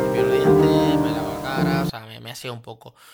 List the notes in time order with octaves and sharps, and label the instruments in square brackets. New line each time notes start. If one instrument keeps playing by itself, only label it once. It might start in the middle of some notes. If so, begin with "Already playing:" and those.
Already playing: [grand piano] C2 C3 D#3 G4 A#4 C5
G4
G4
D#2 D3 G3 G4
D#4
D#4
D4
D#2 D3 F3